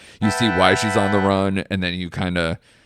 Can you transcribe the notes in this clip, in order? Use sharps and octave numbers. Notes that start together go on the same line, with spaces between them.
B4 E5 F#5 G5 A5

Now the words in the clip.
you see why she's on the run and then you kind of